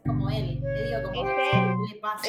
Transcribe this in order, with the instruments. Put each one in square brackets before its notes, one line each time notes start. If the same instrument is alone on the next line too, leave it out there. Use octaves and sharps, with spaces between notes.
[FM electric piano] G#1 B2 D3
[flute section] C#5
G4 C5 G5
[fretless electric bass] B2 F#3 [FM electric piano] C6